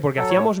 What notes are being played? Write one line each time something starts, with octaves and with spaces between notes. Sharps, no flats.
F#3 A4
A2 C#5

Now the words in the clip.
porque hacíamos